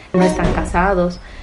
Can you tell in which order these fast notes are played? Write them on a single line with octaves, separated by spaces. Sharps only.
F#3 F#4 D#4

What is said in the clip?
no están casados